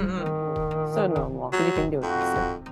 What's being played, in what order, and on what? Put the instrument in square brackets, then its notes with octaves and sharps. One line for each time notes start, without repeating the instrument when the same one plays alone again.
[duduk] D#3
[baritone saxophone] F#3
[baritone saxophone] F2 [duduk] F#4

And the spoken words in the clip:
ん、そういうのはもうフィリピン料理ですよ。